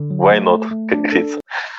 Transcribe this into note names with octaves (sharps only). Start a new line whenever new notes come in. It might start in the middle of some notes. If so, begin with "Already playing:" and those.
Already playing: D3
F#3
A3
A3
A3
D4
A4